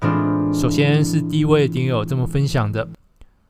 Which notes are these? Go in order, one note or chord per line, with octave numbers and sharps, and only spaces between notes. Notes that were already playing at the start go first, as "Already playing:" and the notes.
A2 E3 G#3 C4 D4 F4